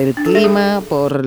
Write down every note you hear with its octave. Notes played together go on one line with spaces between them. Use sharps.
D4
A4
E5
G#4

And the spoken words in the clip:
el clima, por